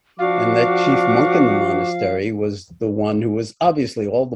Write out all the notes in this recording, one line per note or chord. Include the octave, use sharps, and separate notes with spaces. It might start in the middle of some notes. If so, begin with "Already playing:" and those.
F3 D4 F#4 F5 D6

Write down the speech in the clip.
and that chief monk in the monastery was the one who was obviously all the